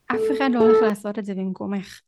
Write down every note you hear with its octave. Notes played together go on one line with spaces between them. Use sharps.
A4
A4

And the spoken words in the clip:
אף אחד לא הולך לעשות את זה במקומך.